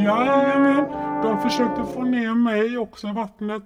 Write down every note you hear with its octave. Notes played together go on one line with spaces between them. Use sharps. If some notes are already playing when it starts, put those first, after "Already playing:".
Already playing: G#2 D#3 G#3 C4
F#2 C#3 E3 C#4
F2 D3 G3 C4 D4
C#3 F3 A3 C4